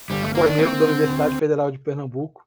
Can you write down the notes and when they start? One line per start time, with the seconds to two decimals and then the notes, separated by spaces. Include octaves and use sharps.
0.10 G1 G3
0.23 A3
0.35 D#3 A#3
0.46 D4
0.58 A#3 C4
0.84 D3
1.08 D2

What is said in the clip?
pós-neuro da Universidade Federal de Pernambuco,